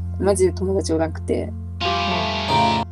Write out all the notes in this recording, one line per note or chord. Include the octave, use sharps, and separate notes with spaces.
G2 C#4 F4 G4
A3
A2 C#3 F3 D#4 D5 E5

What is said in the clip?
マジで友達おらんくて。う